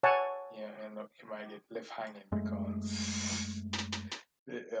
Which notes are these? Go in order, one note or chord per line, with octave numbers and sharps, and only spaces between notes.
C#5 F#5 G#5 A5
F#2 G#3 A3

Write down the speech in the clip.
yeah, and you might get left hanging because the,